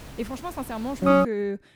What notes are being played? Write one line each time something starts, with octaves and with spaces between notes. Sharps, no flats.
F#3 C#4 D#6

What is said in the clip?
Et franchement, sincèrement, je trouve que